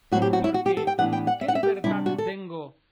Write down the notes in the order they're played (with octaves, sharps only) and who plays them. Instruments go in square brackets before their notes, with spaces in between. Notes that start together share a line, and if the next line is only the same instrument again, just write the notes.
[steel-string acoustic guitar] A2 F#3 C4 F#4
G4
F#4
E4
F#4
G4
A4
G5
A2 E3 B3 D4 F#5
G5
F#5
E5
F#5
E5
G4
C3 G3 D4 E4
F#4
A4